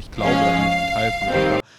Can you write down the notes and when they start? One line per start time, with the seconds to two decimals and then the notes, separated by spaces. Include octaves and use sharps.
0.19 F3 G#3 C#4 F5
1.27 D#3 G3 C4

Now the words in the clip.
Ich glaube daran, ich bin Teil von Rocker